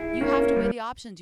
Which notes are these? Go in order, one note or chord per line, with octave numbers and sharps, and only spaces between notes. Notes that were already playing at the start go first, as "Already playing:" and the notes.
Already playing: E4 G#4
A#3 C#4
G3